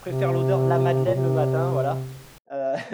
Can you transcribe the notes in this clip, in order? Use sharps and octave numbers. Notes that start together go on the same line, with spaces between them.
C3
A#2
C3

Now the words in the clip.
préfère l'odeur de la madeleine le matin, voilà, euh,